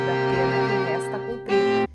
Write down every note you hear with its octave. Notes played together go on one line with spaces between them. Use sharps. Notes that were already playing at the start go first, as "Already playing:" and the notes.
Already playing: C3 G3 A#3 G4
A#2 A3 C4 G4